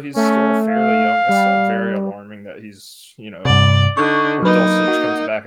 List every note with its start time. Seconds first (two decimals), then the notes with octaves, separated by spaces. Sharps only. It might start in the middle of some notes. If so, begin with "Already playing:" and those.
0.16 A3 C#4
0.70 F5
1.29 G3
3.45 G2 C3 D5
3.97 D3 D#4 C#6
4.43 F#3 A#3 D#4 B4
4.88 F#4